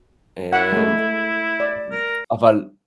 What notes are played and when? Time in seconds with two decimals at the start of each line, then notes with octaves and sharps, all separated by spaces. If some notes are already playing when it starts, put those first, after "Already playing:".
0.53 E4 F#5
0.72 G#3 A3
1.60 D5
1.92 A#4